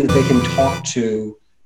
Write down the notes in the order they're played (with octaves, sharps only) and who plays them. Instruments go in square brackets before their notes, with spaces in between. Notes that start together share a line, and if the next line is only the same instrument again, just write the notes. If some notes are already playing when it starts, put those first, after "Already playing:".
[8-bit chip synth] F2 B4 D6 [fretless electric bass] B2 D#3 F3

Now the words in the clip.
that they can talk to